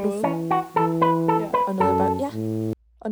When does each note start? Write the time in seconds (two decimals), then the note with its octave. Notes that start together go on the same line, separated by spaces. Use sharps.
0.24 E3 C#4
0.51 F#4
0.76 E3 A4
1.02 B4
1.28 A4
1.54 B4
1.80 F#2 A4
2.32 A2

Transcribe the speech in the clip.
måde. Ja. Og noget jeg bare, ja, og